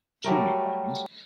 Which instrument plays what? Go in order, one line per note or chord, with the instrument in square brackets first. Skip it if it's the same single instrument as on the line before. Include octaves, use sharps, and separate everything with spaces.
[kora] F#3 G3 A3 A#4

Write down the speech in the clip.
two new babies.